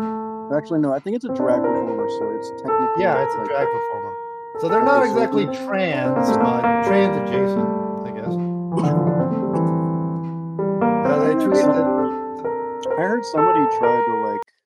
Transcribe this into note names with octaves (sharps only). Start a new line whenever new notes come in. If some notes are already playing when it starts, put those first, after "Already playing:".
Already playing: A3
C4
D4
E4
A#4
C5
A#4
A#4
A#4
A4
A#4
A#4
A4
A4
C4
C4
D4
C4
A#3
A3
A#3
A#3
G3
G3
A3
F3
E3
D3
F3
D4
C4
A3
G3
E3
G3
A#3
C4
D4
C4
D4
G4
A4
A#4
C5
A#4
A4
A#4